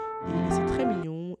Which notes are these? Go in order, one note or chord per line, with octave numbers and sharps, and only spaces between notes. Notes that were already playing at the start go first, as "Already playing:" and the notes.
Already playing: A4
F2 C3 F3 A3 D4
G4
F4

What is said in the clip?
Et, c'est très mignon.